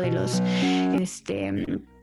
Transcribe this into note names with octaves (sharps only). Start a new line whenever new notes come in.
B2
F#3
C#4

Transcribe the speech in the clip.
de los, este,